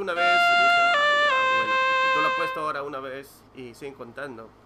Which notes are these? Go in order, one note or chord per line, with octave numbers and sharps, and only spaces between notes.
F5
D5
C5
C5